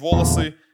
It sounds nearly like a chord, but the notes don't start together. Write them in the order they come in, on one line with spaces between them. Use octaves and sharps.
E2 A#2 D3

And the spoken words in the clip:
волосы